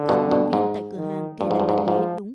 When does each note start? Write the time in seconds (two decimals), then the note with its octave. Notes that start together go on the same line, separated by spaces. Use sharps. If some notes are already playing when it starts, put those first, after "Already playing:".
Already playing: D3
0.09 G2 B2
0.31 G2 B2
0.53 G#2
0.97 D#3
1.41 G2 F3
1.51 G#2
1.60 G2
1.69 G#2
1.78 G2
1.85 G#2 F3